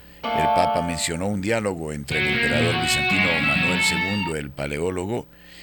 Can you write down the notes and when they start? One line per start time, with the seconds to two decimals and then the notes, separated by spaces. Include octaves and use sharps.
0.23 A3 A#3 D4
2.11 F#3
2.33 A#3
2.53 A#2
2.72 F#4
3.12 G#3
3.26 C#4
3.44 E5
3.56 F#3
3.76 A4
3.97 A#5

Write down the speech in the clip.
el Papa mencionó un diálogo entre el emperador bizantino Manuel II, el paleólogo,